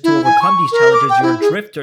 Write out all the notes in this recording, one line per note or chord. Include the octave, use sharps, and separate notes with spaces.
E4
G#5
C#6
A#4
D6
G5
E4
G#4